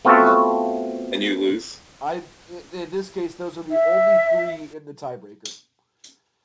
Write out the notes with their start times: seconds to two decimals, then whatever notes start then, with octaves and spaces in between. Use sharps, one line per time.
0.05 A3 B3 C4 F4 F#4 A4
3.71 E5